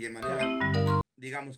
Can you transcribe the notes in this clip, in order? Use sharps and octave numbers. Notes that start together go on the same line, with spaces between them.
G4 E5 C#6 D#6
A3 C4 E4
G2 D3 G3
D#4 A#4 D5 F5
A#5 C6 C#6 F6